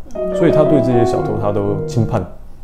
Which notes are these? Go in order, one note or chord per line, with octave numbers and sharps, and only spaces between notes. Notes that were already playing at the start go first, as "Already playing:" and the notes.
F#3 D#5
D5
F#3
D#5
C4 E4 E5
C4 F#4 F#5
D#3 F4 F5
B3
D#3
D#3